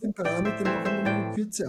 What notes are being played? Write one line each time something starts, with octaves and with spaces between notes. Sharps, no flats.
A2 D5 G5
C5 E5
E3 A3 C4 C5 E5
C5 E5
A2 D5 G5